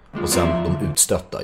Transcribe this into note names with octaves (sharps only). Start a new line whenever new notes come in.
D#2 G3 G#3 F4
B3 C4 F4 A#4 C5 D5
F3 E5
D3
G#2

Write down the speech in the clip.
och sen de utstötta.